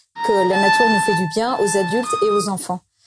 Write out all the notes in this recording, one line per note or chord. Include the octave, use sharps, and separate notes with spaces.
A#5
A5
A5
D#6